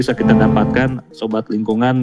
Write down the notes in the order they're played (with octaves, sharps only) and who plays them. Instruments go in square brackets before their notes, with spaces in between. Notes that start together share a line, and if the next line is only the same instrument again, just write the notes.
[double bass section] F#1 D2 C#3 E3 A3 C4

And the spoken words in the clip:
bisa kita dapatkan sobat lingkungan.